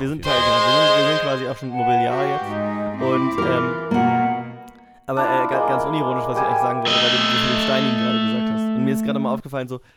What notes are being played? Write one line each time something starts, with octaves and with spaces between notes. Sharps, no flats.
G#3 C5
B4 F#5 A5
F#4 G4 F5
G#2 D#4
C4 E4 D6
E3 F4 A#4
B2 A#3 F4 F#5 A#5
D4 E4 F4
G#3 A#3
G3 G4 G#5 E6
A3 D#5